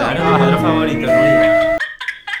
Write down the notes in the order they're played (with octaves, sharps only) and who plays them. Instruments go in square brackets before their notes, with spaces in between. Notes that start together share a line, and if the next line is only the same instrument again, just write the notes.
[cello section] E3 F3 G#4
A#2 D#4
[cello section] D#4 [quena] E5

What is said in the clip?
Claro, tu cuadro favorito, Nuria.